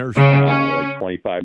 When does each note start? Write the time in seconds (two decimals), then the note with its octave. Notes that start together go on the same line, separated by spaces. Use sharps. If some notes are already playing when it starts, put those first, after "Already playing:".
0.15 C#3
0.47 C#4